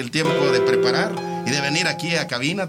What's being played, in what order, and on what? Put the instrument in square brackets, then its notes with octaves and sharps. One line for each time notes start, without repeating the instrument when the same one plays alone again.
[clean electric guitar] F3 [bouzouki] E4 G4 B4
[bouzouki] G#5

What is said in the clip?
el tiempo de preparar y de venir aquí a cabina